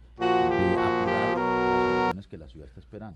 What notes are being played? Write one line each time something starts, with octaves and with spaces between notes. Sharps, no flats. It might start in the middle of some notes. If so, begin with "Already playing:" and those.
A#2 F3 F#4
G4
F#4
G4
B2 F#3 A#4